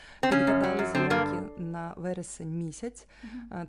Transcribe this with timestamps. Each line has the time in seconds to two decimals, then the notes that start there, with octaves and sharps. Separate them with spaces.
0.23 C4
0.31 C#3 C#4
0.47 F#2
0.63 F#3
0.79 F#2
0.95 D3 C4
1.10 G2 A#3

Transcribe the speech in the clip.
підгадали зйомки на вересень місяць, uh-huh.